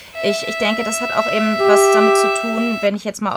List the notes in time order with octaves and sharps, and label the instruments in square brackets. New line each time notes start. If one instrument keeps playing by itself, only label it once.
[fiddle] E5
[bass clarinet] G4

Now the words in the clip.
ich, ich denke, das hat auch eben was damit zu tun, wenn ich jetzt mal